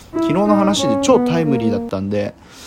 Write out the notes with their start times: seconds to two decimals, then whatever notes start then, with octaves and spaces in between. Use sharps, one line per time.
0.14 E4
0.46 D#4
0.79 C#4
1.11 B3
1.44 A#3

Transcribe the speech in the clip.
昨日の話で超タイムリーだったんで